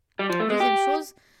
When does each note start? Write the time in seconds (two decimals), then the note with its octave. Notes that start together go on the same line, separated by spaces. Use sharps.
0.19 G3
0.30 F3
0.40 A3
0.50 G#3
0.60 G4